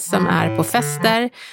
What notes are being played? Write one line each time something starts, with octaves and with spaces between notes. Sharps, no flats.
F3
A2
D3
F3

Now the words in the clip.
som är på fester.